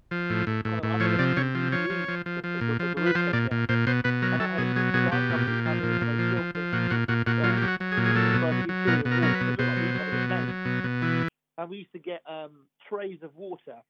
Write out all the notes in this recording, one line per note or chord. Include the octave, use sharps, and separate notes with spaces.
F3
A2
A2
A2
A2
F3 C#5
C3 D5
C3 C#5
F3
F3 C#5
F3
F3
F3
F3
A#2
F3
F3
B4
F3 C5
A#2 D5
A#2
A#2 C5
B2 C5
B2 B4
F#3 A#4
F#3 A4
B2 G#4
F#3 G#4
B2 G#4
B2 G4
A#2
A#2
F3
A#2
A#2
F3
F3
F3
A#2 F#4
A#2 F#4
A#2 F#4
A#2 F#4
F#3 F4
F#3 G4
F#4
F#3
G#4
A#2
G#4
F#3 A4
B2
F#3
F#3
B2 A#4
B2
A#4
F#3 A#4
B4
B2
B2 C5
F#3
F#3
B2
F#3
F#3
B2
B2
E3